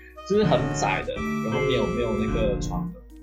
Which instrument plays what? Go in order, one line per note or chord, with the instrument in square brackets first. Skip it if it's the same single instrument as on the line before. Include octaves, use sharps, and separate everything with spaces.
[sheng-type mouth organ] D#5
[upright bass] D1 C#2 [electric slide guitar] D3 E3 G#3 [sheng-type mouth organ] C#4 F#4 D#5
[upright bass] D2 D3 [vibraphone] A3 [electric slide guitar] G4 [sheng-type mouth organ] E5 D6
[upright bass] F#1 B1 [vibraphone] F#4 [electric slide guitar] G#4 C5
[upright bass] F1 A#1 [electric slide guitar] A#2 D3 F3